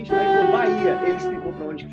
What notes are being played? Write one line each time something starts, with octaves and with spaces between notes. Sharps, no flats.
G4
F#4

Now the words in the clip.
a gente aí falou Bahia, ele explicou pra onde que